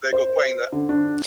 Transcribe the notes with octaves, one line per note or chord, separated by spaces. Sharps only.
C5
D3
D4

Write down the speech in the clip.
det er et godt poeng, det.